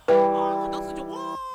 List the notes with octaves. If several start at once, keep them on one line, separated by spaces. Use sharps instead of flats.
E3 G3 B4